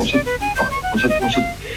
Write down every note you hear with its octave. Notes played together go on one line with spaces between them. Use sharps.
D5
B4
G#5
G6
C#6
F#5
G6
D#5
G5
F5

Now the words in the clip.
Ons het ach, ons het ons het